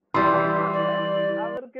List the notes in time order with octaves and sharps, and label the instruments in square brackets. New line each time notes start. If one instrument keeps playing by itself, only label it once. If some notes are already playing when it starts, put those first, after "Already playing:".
[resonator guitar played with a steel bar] E3 G3 [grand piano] C6
[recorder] D5